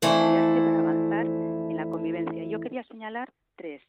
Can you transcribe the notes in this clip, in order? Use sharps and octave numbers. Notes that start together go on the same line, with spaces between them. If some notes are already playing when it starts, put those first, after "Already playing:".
F2 E3 A3 D4 E4 C5